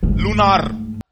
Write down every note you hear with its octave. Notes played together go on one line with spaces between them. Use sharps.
G#2 A3